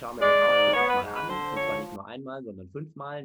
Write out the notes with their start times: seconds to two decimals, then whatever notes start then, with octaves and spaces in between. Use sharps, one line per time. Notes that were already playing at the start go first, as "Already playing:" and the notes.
0.20 G#3 D5
0.48 G#2
0.73 B3 C#5
0.88 B4
1.02 G#2
1.14 B4
1.28 D3 C5
1.55 F3 C#5